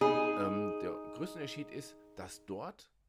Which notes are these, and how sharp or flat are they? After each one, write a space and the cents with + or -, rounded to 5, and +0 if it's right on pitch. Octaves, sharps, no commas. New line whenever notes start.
D#4 +0 G#4 +0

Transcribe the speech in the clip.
Ähm, der größte Unterschied ist, dass dort